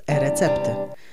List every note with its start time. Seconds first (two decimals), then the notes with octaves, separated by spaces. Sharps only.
0.10 E2 C3 G3 D4
0.46 E2 C3 G3 D4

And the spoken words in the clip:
e-recepty.